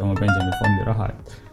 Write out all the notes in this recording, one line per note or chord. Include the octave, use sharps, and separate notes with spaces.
A4
F5
F#5
F#5
A5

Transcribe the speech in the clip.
oma pensionifondi raha, et